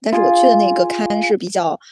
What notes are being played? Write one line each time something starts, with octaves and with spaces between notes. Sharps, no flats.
F4 G#4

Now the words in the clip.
但是我去的那个刊是比较